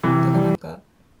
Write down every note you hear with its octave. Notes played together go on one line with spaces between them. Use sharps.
C3 E3
G3